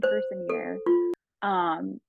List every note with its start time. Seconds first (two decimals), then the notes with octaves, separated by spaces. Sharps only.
0.03 C5
0.50 A4
0.86 F4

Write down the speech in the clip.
person year, um,